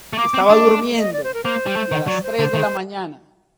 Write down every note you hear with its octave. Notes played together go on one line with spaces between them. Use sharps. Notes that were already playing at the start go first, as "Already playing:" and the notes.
A3
A#3 D6
C4
D4
D#5
D5
C5
A#4
A#3 C5
G3
A3
D#3
F#3 D5
C5
D3 C5
D#3